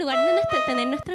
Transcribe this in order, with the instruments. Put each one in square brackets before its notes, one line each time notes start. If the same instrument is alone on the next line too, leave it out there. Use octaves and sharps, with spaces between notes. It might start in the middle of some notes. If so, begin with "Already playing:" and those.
[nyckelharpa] E5
D#5